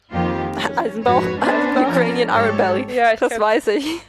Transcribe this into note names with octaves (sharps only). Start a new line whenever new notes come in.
F2 D#3 A#3 F4 G4
C#4
F2 G#2 F#4 B4 C#5
B3 C#4 D4 B4 C5
F3 B3 C#4 D4 A#4
G#2 G4 A4 C#5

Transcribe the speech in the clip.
Eisenbauch. Eisenbauch. Ukrainian Iron Belly. Ja, ich das kenn- weiß ich.